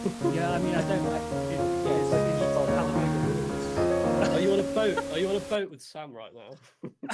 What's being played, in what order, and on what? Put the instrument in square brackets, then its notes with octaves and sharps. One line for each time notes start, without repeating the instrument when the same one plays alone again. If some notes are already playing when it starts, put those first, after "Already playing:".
Already playing: [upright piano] A#3
C#3
D#2 C#4
D#4
D#3
D#4
D#2 A#3
C#3 C#4
F2 F4
C#3 G#4
C#2 D#5
C#3 C#5
D#2 C#5
D#3
C#2
C#3
F2 D#5
C#5
D#3 A#3
C#4
C#4